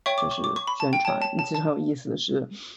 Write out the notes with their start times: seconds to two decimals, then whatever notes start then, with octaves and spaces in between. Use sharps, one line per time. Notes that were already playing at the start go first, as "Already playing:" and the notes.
0.06 C#5 E5 G5 C#6
0.18 D6
0.31 C#6
0.44 D6
0.56 C#6
0.67 B5
0.80 A5
0.93 G5
1.05 C#5 G5 A5
1.22 A5
1.39 A5
1.55 A5